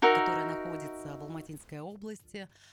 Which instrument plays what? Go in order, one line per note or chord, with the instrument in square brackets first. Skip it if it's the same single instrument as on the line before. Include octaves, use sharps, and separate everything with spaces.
[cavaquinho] D#4 F#4 A#4 E5